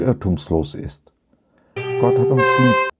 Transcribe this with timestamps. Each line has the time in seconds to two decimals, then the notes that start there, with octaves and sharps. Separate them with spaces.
1.76 B2 G4
2.38 C5